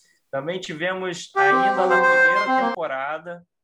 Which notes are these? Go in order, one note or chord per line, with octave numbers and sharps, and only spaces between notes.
G4
C4
F#3
C5
C5
C6
C4
A#3